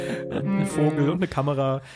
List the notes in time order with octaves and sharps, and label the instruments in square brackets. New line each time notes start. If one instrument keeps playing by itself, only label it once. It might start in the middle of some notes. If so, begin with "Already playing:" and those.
Already playing: [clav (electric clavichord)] C#3 F3
[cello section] G3
D#3